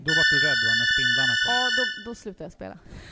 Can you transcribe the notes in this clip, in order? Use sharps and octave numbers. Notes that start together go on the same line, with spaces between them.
F#6 A6